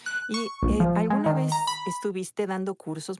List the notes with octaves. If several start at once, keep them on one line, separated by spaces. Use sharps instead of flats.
F#6
C#6
A#1
F3
G#3
D#3
A#5
B5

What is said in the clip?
¿Y eh, alguna vez estuviste dando cursos?